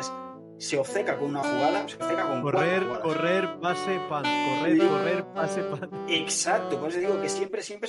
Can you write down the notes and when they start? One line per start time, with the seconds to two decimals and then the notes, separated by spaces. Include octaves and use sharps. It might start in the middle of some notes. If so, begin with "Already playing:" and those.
Already playing: F#2 F#3 C4
0.31 A2 E3
0.87 A2 F#3 B3
1.43 A2 E3 D4
1.99 B2 F#3 E4
2.55 A2 F#3 F#4
3.10 G2 D3 F#3 E4
3.66 G2 D3 F#3 F#4
4.23 B2 F#3 D4
4.78 B2 F#3 G3
5.34 G2 D3 F#3 G3
5.90 F#2 E3 G3
6.46 A2 E3 F#3
7.02 G2 E3 G3